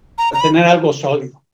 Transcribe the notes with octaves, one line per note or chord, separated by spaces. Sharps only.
A#5
A#5
B5